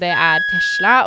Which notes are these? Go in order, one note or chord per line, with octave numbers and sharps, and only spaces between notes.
G#6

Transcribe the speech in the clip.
det er Tesla